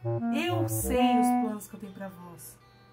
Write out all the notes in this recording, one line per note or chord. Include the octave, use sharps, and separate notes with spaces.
A#2
A#3
A2
A2
C2
B3